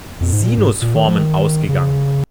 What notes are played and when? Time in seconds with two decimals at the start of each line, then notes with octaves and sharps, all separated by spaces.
0.21 F2
0.33 G#2
0.44 A#2
0.58 G#2
0.82 A#2
0.95 D#3
1.07 F3
1.19 D#3
1.69 C#3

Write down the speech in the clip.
Sinusformen ausgegangen.